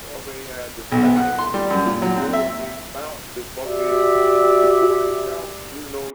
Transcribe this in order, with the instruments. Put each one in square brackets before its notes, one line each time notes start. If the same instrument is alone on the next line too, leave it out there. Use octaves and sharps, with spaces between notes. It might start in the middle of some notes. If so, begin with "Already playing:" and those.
[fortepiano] B1
B3
F#5
C6
G3
F#2
A#2
F#3
C4
E5
[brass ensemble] F#4 G4 D5 E5